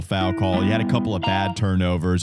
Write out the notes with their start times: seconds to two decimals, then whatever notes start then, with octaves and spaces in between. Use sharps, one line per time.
0.21 E4
0.54 G3 B3
1.23 F5 A#5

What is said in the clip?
foul call. He had a couple of bad turnovers,